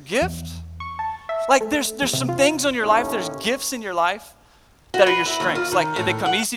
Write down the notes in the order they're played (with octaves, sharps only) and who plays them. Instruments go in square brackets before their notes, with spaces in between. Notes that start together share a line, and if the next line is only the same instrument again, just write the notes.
[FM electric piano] E2
[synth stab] C#6
A5
E5
A3
E2
C3
F4
[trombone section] D#2 A2 C#4
[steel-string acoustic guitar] F#4
B4
E4
D#2
F4
D#3
A2
F#5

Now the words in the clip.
gift. Like there's there's some things on your life, there's gifts in your life that are your strengths. Like they come easy